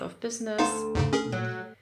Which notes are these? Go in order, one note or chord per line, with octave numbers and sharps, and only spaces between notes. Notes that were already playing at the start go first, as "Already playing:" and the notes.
D2 B3 D#4 A4 C5 F5
E2 G#2 C#3
C#4 G#4 A#4
F#3